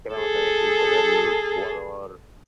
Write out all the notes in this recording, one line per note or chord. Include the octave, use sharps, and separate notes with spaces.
G#4 A4